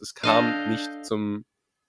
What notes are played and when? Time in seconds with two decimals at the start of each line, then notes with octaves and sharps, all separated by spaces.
0.23 D4 A4 D#5 F5 G6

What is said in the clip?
Es kam nicht zum